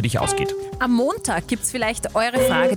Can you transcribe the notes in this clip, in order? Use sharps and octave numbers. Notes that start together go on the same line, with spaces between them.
G4
B3 C5